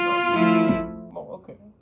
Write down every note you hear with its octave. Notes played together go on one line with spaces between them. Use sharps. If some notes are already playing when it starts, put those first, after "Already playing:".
Already playing: F4
F3 A3 E4